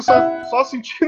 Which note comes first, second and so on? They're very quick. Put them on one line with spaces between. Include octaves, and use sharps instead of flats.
F#5 E5 E4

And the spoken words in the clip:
só, só sentir